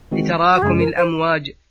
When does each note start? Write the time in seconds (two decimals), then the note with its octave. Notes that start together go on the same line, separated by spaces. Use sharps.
0.11 D#3 G#3 C4 F#4
0.53 F#4
0.62 F#2 C#3 G#3 C#4 G#4
0.79 A#4
0.97 C5